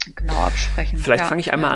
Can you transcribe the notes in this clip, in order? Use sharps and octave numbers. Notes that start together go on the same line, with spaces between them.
G1